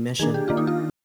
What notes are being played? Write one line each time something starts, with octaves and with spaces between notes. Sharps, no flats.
D#3 A#3 D4 G#4
G4
D#3 A#3 D4 F4
D#4
F4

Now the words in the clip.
mission.